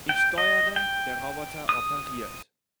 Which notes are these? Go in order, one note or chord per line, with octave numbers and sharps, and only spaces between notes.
G5
D#5
G5
D#6